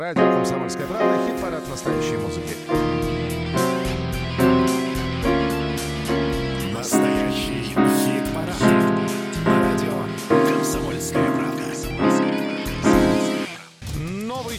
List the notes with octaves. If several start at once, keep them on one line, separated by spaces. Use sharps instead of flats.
F#3 C4 F4 G#4 D#5
F#3 C4 F4 G#4 D#5
D#3 A#3 F4
D#3 A#3 F4
C3 F#3 C4
C3 F#3 C4
A#3 C#4 F4
A#3 C#4 F4
C#3 G#3 D#4 F#4
C#3 G#3 D#4 F#4
C3 F3 G#3
C3 F3 G#3
C3 D#3 A#3 C#4 F4
C3 D#3 A#3 C#4 F4
C#3 F3 G#3 C4 D#4
C#3 F3 G#3 C4 D#4